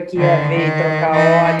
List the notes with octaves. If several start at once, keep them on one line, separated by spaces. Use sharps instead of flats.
D3 D#3
D#3
E3 D#4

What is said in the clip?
que ia ver e trocar óleo.